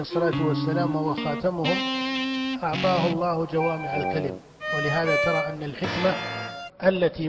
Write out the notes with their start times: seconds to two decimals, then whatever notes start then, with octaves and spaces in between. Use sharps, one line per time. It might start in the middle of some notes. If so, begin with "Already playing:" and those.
0.10 F4
0.33 C#3 D4
1.18 A#3
1.65 C4
2.73 C#3 F#3
3.57 G5
3.93 F#2
4.62 D#5
5.04 D5
5.84 A1 F3 A#3 D4 E4
6.09 F5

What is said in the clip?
الصلاة والسلام هو خاتمهم أعطاه الله جوامع الكلم. ولهذا ترى أن الحكمة التي